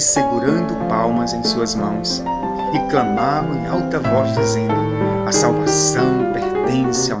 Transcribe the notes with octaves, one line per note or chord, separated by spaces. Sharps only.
C#4 G#5
A3
F3
F3
A3
F3
C4
A#5
G3 A5
A5
C4 G5
F#5
G3
F5
E3
C4
A2 E5
A2 A#4
D#3 A4
G3
D#3 G#4
D#3 G4
G3 F#4
F4
G3
F#4
G#4
A#3 G4
F#4
C3